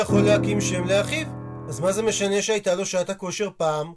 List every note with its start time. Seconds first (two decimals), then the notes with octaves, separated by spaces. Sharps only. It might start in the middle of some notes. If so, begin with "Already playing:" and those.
0.09 E2 G2 B2 G3 C4 E4